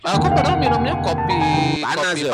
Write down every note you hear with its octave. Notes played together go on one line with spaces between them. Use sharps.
F1 D#2 D3 G5
G5
F5
F#5
F#5
G#5
A5
A#5
G#5
C#3 E3 G5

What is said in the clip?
Aku padahal minumnya kopi Panas kopi ya?